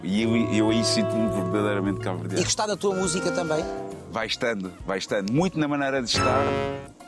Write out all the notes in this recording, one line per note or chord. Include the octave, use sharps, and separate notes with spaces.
A2 E4 F#4
B1 E2 A#4 E6
C4
G2 E4 G4 F5
A1 F#2 C#3 E6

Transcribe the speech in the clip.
E eu, eu aí sinto-me verdadeiramente E cabo-verdiano. gostar da tua música também? Vai estando, vai estando. Muito na maneira de estar,